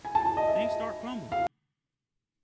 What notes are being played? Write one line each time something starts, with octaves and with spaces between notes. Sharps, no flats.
G#5
A5
A5
D#5
E5
F5